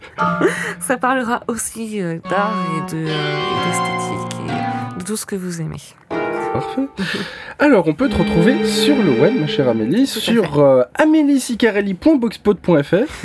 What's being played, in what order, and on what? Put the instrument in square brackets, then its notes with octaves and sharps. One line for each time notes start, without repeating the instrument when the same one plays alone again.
[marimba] E3 F3 A5 D6 D#6 F6
[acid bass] F#3 [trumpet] C#5
[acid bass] F#4 [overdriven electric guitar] G4 D5 [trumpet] C6
[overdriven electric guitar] A#2 F3 [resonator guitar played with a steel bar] C#3 C4 C#4
[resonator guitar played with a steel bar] C#3 G5 [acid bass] B3
[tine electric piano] D#3 E3 G#3 [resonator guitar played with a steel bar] E4 F4 A#4
[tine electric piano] G4 A4
[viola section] D3 G#3 A4 A#4 G5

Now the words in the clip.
ça parlera aussi euh, d'art et de euh, et d'esthétique et de tout ce que vous aimez. Parfait. Alors, on peut te retrouver sur le web, ma chère Amélie, sur euh, améliesicarelli.blogspot.fr.